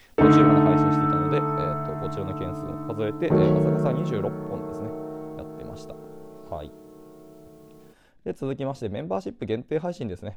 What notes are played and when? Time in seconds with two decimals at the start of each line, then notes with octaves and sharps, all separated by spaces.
0.18 D3 A3 D#4 A4
3.30 D#3 F#3 A3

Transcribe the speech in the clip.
途中まで配信していたので、えっ、ー、と、こちらの件数を数えて、えー、朝活は26本ですね、やってました。はい。で、続きまして、メンバーシップ限定配信ですね。